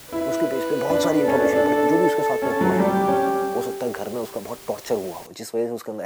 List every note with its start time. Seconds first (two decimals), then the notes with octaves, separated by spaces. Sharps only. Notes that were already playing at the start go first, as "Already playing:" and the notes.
0.12 E4 B4
0.90 D4
1.27 C#4 A4
1.40 D4
1.53 D4
2.42 C#4 A4
2.61 F#3
2.80 G3 G4
3.08 C#4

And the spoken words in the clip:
उसके बेस पे बहुत सारी इंफॉर्मेशन पड़ी जो भी उसके साथ में हुआ है। हो सकता है घर में उसका बहुत टॉर्चर हुआ हो, जिस वजह से उसके अंदर